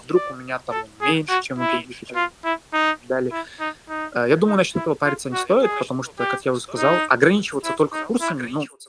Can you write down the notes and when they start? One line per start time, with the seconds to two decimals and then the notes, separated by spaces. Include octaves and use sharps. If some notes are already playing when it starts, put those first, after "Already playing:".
0.14 D5
0.71 A4
1.01 G#4
1.29 F#4
1.59 E4
2.16 F4
2.45 E4
2.74 D#4
3.32 E4
3.61 D#4
3.89 D#4
4.47 D#4
4.76 E4
5.04 F4
5.33 F#4
5.62 G#4
6.19 G4
6.78 D#4
7.64 E4
7.93 D#4
8.21 E4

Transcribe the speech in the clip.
вдруг у меня там меньше, чем у других и так далее. Э, Я думаю, насчет этого париться не стоит, потому что, как я уже сказал, ограничиваться только курсами, ну,